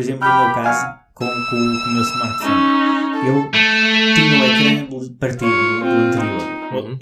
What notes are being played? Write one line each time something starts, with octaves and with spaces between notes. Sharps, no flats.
G4 G5 B5 F6
F#3 F5 F#5 G#5
E6
C#4 D#4
A4
A3
F4 C#5
C4 F4
D#4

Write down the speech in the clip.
exemplo, no meu caso, com, com, com o meu smartphone. Eu tinha o ecrã partido do, do anterior. Uhum.